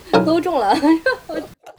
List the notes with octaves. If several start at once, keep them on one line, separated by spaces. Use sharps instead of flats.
B1 C#3 E4 A#4 D#5 D#6